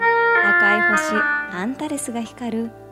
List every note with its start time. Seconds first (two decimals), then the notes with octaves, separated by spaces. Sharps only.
0.01 A#4
0.36 F4
0.70 F4
0.92 D#4
1.14 D4